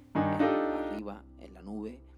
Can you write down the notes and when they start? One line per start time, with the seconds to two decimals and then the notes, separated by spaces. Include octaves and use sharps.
0.15 G2 D#3 D4 D#4 G#5
0.39 D4 D#4 F4 G4 A4 D#5